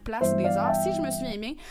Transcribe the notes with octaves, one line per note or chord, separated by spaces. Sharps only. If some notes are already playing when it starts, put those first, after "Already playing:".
G2 E3 G3 B3 C5 E5
D5 F5
A5
E5 G5